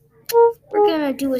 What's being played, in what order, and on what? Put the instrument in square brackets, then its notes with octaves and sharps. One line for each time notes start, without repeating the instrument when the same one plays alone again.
[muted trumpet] A#4
G#4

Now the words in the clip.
we're gonna do a